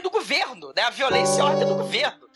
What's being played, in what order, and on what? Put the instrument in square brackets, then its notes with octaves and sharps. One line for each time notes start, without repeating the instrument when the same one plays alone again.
[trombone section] D3 G3 [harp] F#4 B4 G5 [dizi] C#5